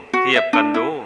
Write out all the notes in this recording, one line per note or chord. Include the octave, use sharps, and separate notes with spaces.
F#4
E5
D4
E4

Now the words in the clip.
เทียบกันดู